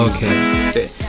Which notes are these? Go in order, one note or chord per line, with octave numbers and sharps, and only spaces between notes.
G#3 B3 E4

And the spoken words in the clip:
OK 对，